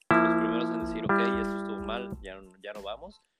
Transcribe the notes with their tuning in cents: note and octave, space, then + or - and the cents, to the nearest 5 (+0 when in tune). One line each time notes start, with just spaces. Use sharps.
F3 -25 A#3 +0 E4 +0
G3 +15 E4 +35